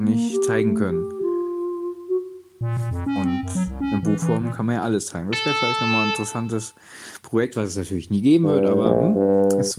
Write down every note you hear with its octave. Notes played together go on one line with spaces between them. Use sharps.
A#3
G4
A3
G4
F4
F#4
A#2
A#2
F2
C#4
C4
F#2
F#3
C2
C#4
E3
E3
A#2
A4
G2
A#1
G2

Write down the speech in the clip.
nicht zeigen können. Und in Buchform kann man ja alles zeigen. Das wäre vielleicht nochmal ein interessantes Projekt, was es natürlich nie geben wird, aber hm, es